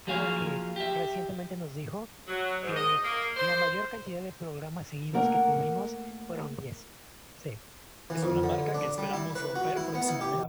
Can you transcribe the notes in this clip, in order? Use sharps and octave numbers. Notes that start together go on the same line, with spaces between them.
F3 F#3 A#3 G#4 F5 G#5
G4 E5
F#3
G#2
D#5
A#3
C5
A3 A#3 A#4 F#5
E3
F2
D3
D4
G3
E4
B4
F#4
E4
B3
E4
G4